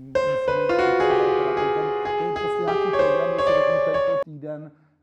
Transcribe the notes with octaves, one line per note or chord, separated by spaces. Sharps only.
C5
B4
F4
F#4
G#4
G4
G#4
G#4
G#4
G4
C#5
C5
C#5
D5
C#5